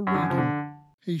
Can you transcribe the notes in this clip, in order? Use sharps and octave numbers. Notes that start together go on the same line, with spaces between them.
F#2
D3
F#2
F3
D3